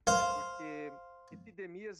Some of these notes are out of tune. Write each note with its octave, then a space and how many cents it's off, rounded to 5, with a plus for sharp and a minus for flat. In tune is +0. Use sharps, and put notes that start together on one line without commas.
C5 +0 F5 +0